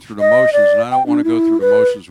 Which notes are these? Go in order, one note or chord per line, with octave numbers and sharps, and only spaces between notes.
D#5
D5
G5
D4
E4
B4